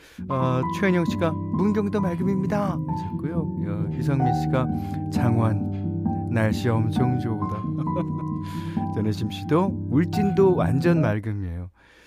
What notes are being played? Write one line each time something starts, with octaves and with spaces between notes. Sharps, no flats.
F#2
C6
E3 B5
F#2 B5
E3
G2
E3
G2 C6
E3
E2 B5
C3 D#3
E2
C3 D#3
F#2 A5
E3
F#2
E3
D#2
D#3
F#5
D#2 G5
D#3
G2
D#3
G2 F#5
D#3
G2
E3
G2 G5
E3
G2
D#3
G2 F#5
D#3
F#2 C6
D#3
F#2 B5
D#3
G2
E3
G2 G5
E3
G2
E3
G2
E3
E2 F#5
E3
C3
E2
C3 E3
D#5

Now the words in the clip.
어, 최은영 씨가 문경도 맑음입니다. 하셨고요. 어, 이성민 씨가 장원, 날씨 엄청 좋다. 전혜심 씨도 울진도 완전 맑음이에요.